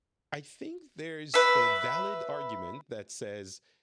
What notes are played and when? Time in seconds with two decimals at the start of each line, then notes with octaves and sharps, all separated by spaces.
1.34 B4 E5